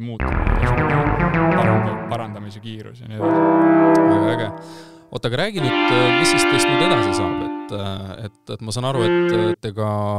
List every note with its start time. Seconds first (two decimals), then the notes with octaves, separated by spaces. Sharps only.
0.20 C2
0.32 E1
0.46 D#1
0.62 B2
0.77 D#3
0.90 D3
1.05 G#1
1.20 F3
1.34 E3
1.51 F#3
1.64 A2
3.19 G2 E3 D#4
5.59 G3 D4 F4
8.93 F3